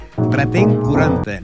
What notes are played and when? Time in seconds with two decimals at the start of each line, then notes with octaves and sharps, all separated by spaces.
0.18 A#1 G#2 F#3
0.56 B1 A#2 G#3
0.94 F1 F2 F3 B3